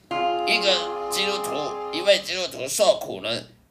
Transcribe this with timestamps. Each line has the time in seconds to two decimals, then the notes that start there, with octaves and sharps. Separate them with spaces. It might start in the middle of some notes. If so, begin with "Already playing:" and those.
0.11 C4 F4 G#4 D5